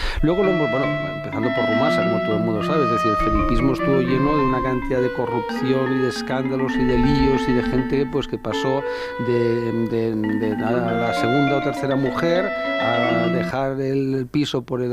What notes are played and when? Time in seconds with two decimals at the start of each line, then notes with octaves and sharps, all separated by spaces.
0.25 E5
0.44 D#3 D#4
0.83 D3 D4
1.33 C#4
1.43 C4 E5
1.57 B3
1.72 B3
1.87 F3 F4
2.02 F#3 F#4
2.31 F3 F4
2.61 F3 F4 D#5
3.19 E3 E4
3.35 D4
3.39 D#3 D#4
3.59 E3 E4
3.79 F3 F4 D5
3.93 F3 F4
4.08 D3 D4 C5
4.23 C#4
4.39 C4
4.52 C#4
4.67 C#4
4.82 C#4
4.97 B4
5.27 A#4
5.49 A#3
5.56 B3 G#4
5.86 C4
6.16 A#3
6.30 B3
6.45 C#4
6.59 B3
6.69 C4
6.74 B3 A4
6.89 B3
7.04 A#3
7.19 B3
7.34 C4
7.48 B3
7.63 A#3
7.78 B3
8.51 C#4 A4
8.81 B4
10.24 B3
10.29 C4
10.43 B3
10.52 A#3
10.58 B3
10.67 F#4
10.73 F3 F4
10.88 A#3 A#4 F5
11.07 C#5
11.17 D4 D5
11.47 D#4 D#5
11.61 D4 D5
11.77 C#4 C#5
11.91 C4 C5
12.06 B3 B4 E5
12.29 B4
12.36 C4 C5
12.65 C#4 C#5
12.80 C4 C5
12.94 B3 B4
13.03 E4
13.09 F3 F4
13.24 F3 F4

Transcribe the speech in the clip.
Luego lo bueno, empezando por Rumasa, como todo el mundo sabe, es decir, el felipismo estuvo lleno de una cantidad de corrupción y de escándalos y de líos y de gente pues que pasó de, de, de a la segunda o tercera mujer a dejar el piso por el